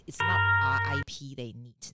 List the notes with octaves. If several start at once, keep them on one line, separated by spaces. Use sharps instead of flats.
G2 A#4